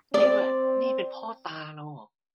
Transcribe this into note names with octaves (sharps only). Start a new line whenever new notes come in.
C4 D5